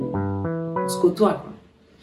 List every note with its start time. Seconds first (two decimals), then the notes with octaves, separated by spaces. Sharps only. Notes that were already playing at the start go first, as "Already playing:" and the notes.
Already playing: B4
0.14 G2
0.45 E3
0.76 F#3 B4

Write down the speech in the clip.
on, se côtoie.